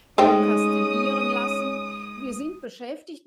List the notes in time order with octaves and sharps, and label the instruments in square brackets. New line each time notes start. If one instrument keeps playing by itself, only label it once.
[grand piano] G#3 D#4 [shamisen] A3 C5 G5 [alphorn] C#4 [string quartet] D#6